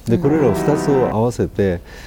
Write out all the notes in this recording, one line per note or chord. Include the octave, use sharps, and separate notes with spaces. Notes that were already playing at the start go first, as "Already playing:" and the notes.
E2 C3 D#3 F#3
E4 G4
D#4 F#4
B3 D#4
C4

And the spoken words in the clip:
でこれらを2つを合わせて